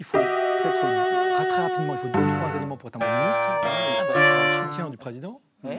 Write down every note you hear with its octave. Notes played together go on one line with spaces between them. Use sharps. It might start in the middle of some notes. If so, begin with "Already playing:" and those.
F#4 G4 D#5 E5
G2 D3
A#2 D5 G5
A2 A#3 C#5
D3 F4 D5